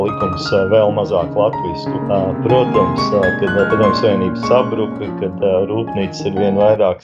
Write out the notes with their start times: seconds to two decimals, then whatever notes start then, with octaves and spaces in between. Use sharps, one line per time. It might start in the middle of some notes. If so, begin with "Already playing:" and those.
Already playing: C#3
0.08 D#4 D#6
0.20 D#6
0.25 D#3
0.33 D#6
0.41 D#3
0.46 F6
0.57 A#3 F6
0.73 D#4
0.89 D#3
1.05 D#4
1.22 C#3
1.38 C#3
1.53 G#3 A#5
1.69 D#4
1.86 C#3
2.02 A#3
2.18 C3
2.34 C3
2.49 D#3 G#5
2.67 A#3
2.74 C6
2.82 C3
2.98 G#3 C#6
3.14 A#2
3.23 G#6
3.31 D#4
3.46 F3 F#6
3.59 F6
3.63 G#3
3.70 C#6
3.78 A#2 C6
3.94 C#4
4.11 A#2
4.27 A#2
4.43 G#3 C#6
4.60 C#4
4.76 A#2
4.92 C#4
5.07 F3
5.24 F3
5.40 G#3
5.56 C#4
5.72 F3
5.87 D#4 G#5
6.04 D#3
6.19 D#3
6.36 A#3 F#5
6.52 D#4
6.61 G#5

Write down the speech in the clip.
likums, uh, vēl mazāk latvisku. Uh, protams, uh, kad Padomju Savienība sabruka, kad uh, rūpnīcas ar vien vairāk